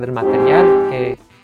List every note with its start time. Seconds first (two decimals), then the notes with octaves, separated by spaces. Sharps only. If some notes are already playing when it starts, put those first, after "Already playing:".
0.22 F2 G#2 C4 G4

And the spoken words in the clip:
del material que,